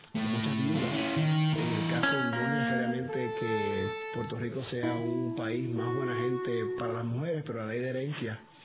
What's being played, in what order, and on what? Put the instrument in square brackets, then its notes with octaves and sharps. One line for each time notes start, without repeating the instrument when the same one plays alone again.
[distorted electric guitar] A2 A3
A3 F4
C#4 E4
D#3
E3 A#4
[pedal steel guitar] C#4
A#3
[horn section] A4
[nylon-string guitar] E4
[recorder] F#4